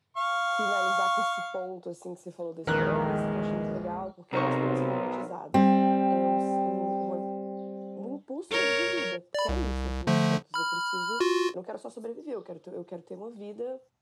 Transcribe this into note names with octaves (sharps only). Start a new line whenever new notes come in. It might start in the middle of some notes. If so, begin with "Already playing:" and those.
F5 C#6
A#1 E2 D#3 G#3 A#4 B4 F#6
B1 C3 A#4 C5 C#6
G3 C4
A#4 C#5
D5 B5
C2
D3 F3 A3
B5 F6
F4 F#4